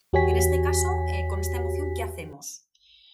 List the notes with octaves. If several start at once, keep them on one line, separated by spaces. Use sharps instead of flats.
E2 F#4 G4 C#5 G#5 B6